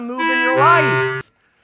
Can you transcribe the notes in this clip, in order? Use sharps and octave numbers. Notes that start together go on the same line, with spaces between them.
E4
C3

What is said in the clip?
move in your life.